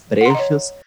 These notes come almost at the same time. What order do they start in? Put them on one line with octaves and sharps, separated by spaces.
F#5 C6 A#5 D#5 C#5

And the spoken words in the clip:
brechas